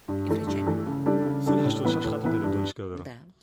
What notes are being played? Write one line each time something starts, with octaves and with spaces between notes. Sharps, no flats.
G2
E3 A3
G2
E3 A3
C#3
G3 D4 A4
C#3
G3 D4 A4
A2
E3 B3 E4 B4
A2
E3 B3 E4 B4
G2